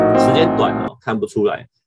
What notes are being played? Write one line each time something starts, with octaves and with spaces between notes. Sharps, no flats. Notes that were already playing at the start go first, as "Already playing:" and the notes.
Already playing: A#1 A2 A3 D#4 F#4 A#4
C4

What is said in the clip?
时间短哦，看不出来，